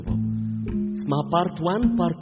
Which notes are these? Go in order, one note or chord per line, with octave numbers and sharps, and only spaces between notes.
A2 E3
G#3 F4
A#3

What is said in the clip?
بابا. اسمها part 1 part